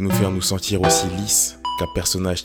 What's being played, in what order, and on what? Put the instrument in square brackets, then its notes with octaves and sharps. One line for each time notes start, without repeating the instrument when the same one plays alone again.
[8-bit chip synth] A#2 F#3
[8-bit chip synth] E3 B4 [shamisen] E4 G4
[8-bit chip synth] B5